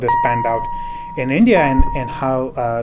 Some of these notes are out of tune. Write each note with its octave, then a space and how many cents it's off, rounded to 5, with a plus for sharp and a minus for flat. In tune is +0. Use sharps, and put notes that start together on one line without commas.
A#5 +30
A#5 +20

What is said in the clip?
this panned out in India and and how uh,